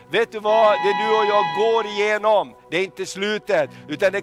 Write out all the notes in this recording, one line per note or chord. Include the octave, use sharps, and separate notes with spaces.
G#5 B5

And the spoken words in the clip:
Vet du vad, det du och jag går igenom, det är inte slutet, utan det